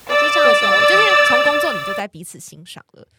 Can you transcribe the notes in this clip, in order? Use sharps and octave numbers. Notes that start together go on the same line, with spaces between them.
D5 E6 A6